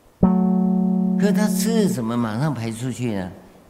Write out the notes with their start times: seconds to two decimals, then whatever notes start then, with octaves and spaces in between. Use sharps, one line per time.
0.23 F#3 A3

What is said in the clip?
可是他吃了什么马上排出去呢？